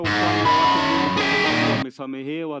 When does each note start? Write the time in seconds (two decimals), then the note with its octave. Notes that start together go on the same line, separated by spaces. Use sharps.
0.05 G#2
0.45 F#2 B5
1.17 G#4 G5
1.46 A#2 D#4